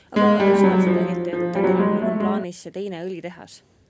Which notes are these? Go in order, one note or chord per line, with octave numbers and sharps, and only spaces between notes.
G#3
G3
G3
F#3
F3
F3
G3
F#3
G3
G#3
A3
G#3